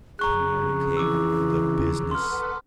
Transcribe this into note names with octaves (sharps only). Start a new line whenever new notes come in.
F2 C#3 G#4 A#5 C#6 F#6
E3 D6 E6
A4 B4 F#5 C6 F6